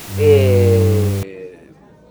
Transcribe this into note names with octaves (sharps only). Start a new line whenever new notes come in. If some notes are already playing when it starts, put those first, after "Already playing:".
G2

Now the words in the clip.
eh,